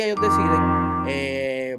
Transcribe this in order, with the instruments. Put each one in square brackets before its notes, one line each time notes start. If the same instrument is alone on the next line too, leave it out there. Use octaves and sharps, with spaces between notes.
[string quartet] F2 D#3 [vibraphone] D6